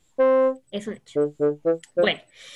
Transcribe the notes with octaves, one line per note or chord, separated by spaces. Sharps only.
C4
D3
D3
E3
F3